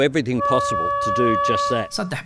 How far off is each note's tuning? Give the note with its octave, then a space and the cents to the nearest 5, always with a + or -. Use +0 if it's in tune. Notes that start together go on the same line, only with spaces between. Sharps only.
C#5 +45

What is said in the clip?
everything possible to do just that. saddex